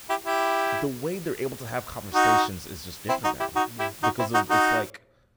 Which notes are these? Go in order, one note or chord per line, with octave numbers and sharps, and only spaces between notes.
E4 G4
E4 G4
D#4 F#4
C4 E4
D#4 F#4
E4 G4
D#4 F#4
E4 G4
D#4 F#4
C4 E4
D#4 F#4
D#4 F#4